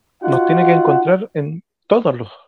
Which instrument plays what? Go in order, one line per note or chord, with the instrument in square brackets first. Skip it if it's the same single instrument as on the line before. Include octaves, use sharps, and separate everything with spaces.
[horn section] D#4 F4 F#4 F#5